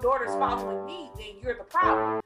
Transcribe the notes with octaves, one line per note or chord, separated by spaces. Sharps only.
G2
A2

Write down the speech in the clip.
daughter's following me, then you're the problem.